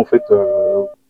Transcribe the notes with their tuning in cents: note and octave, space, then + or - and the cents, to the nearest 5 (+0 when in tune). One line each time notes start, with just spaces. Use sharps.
D5 +35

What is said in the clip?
en fait, euh,